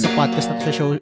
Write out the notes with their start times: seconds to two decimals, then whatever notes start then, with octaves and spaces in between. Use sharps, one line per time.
0.04 F#3 A#3
0.32 A#2
0.60 F#3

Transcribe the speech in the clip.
sa podcast na to sa show.